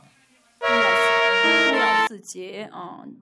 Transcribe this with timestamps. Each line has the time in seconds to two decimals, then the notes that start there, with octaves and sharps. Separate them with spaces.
0.63 A#4 C#5 E5
1.43 A3 D#4 E4
1.73 A4 A5 C6